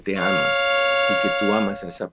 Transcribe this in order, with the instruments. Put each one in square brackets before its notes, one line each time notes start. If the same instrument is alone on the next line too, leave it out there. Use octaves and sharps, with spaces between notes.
[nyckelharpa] C#5 F5